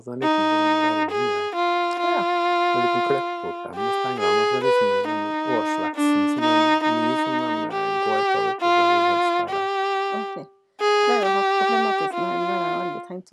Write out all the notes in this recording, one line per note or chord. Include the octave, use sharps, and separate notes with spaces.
D#4
G#4
F4
F4
G4
G#4
B4
D#4
D4
D#4
D#4
G4
F4
G4
G#4
G4
F4